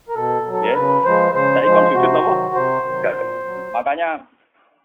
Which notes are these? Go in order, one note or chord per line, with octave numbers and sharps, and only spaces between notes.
A#4
B2 A4
F#3
A4
A#4
C#3 B4
F3 G#3 C5
C#3 C5
F3 G#3 C5
C3 F#4
D#3 F#3
C3 C5
D#3 F#3
A#2
F#3